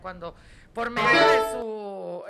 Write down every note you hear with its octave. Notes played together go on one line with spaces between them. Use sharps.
G#3
A#3
E4
A4